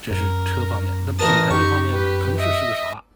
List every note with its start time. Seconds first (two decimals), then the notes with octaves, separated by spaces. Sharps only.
0.11 F#2 A#4
1.19 A1 A#4 A5 D#6 A#6
1.50 F#2 D#4 G4 C#6
1.91 G4 B4
2.38 D#5 E5